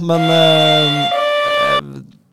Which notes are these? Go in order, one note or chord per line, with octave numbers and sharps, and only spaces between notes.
F5
D5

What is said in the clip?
Men eh, eh,